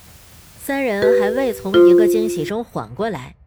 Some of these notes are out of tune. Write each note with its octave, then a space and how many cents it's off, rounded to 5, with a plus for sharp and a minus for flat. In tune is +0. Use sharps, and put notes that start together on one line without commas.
G4 -20 B4 -10
F4 +0 C5 -5